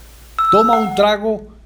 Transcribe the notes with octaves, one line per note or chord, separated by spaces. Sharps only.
E6
F#5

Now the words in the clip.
Toma un trago